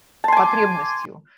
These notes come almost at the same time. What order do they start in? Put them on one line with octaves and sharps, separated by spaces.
A5 C6 G#5 D6